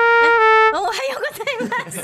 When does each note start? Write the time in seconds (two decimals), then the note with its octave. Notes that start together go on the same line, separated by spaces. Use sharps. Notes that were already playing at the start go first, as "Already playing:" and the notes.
Already playing: A#4
0.38 A4